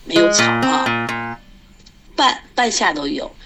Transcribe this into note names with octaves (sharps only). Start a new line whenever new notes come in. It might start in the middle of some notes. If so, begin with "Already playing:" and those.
G#3
A#2
C4
A#2
A#2